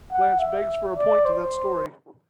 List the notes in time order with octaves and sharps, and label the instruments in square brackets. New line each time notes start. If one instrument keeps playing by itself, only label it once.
[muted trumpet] F#5
E5
D5
C5